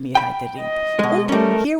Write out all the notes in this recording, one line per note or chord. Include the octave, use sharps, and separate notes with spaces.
G5 B5
D#5
B2 G#3
G3 A3 C#4 A#4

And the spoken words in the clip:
Mehrheit erringt. Und here